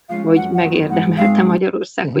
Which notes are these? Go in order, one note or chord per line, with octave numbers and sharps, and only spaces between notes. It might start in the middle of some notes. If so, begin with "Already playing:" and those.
F3 G#3 C#4 F5
F#2 F#5
F#5
D#3 F#3 B3
G#2 F#5
D#3 G#3 C4 D#4 F5